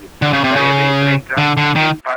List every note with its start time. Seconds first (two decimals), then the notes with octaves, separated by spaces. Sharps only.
0.22 D3
0.33 C#3
0.44 C3
0.56 C#3
1.38 D3
1.57 D3
1.76 D#3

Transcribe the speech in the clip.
secretaria de prensa, Jen